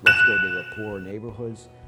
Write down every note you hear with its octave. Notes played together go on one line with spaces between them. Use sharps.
F#6 E7